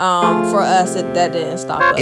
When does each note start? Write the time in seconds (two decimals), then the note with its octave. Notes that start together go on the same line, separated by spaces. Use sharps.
0.22 F3 A3 F4 G#4
0.83 C3
1.80 F4 C5 C#5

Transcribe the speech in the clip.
um, for us, it, that didn't stop us.